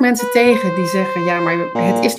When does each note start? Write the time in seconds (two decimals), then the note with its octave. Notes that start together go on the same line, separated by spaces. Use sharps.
0.20 B4
0.51 C5
1.75 A#2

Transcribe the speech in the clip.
mensen tegen die zeggen: Ja, maar het is